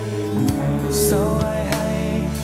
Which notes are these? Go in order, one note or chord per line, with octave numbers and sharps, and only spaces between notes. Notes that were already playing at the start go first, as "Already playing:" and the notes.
Already playing: G#3
D#3
G#2
G#1
G#3
D#3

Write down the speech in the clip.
Ngày sau ai hay,